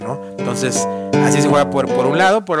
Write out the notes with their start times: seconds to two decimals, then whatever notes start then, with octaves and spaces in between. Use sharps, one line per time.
0.01 G2
0.39 D3 G3
0.75 G2
1.13 D3 G3
1.49 F#2
1.87 F#3 B3 D4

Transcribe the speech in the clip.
¿no? Entonces, así se juega por, por un lado, por